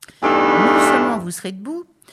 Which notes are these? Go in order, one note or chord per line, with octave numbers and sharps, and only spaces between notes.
E2 G2 G3 A3 D4 D#4